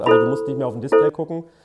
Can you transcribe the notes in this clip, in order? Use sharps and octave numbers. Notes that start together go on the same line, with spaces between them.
E4 A4 C5 B5
E4 A4 C5